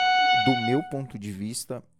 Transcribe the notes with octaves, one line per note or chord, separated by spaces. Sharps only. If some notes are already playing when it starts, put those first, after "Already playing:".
Already playing: F#5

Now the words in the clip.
do meu ponto de vista,